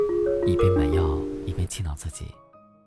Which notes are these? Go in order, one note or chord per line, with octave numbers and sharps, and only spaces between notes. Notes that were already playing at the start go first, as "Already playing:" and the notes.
Already playing: G#4
F4
C#5
F4
A#4 D6
D4
G4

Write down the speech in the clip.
一边买药一边气恼自己，